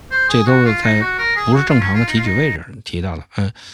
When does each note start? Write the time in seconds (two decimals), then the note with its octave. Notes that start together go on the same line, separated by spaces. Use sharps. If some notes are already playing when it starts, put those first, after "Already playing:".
0.11 C5
0.29 G#4
0.47 F#4
0.66 F4
0.83 D#4
1.01 F#4
1.19 A#4
1.36 G#4
1.54 F#4
1.68 F4
1.81 C#4
1.94 F4
2.08 D#4
2.16 F4
2.24 D#4